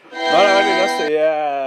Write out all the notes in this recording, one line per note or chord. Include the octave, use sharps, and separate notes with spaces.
B3 E4 G5 G6 A#6 C7